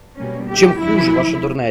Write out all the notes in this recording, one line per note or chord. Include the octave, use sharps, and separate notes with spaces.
B2 G3 A#3 C#4
G4
F2 D3 F#3 E4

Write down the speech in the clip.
Чем хуже ваша дурная